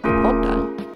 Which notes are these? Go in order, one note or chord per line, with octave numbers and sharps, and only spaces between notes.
A3 C#4 F4 G#4 A#4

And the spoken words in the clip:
på poddar.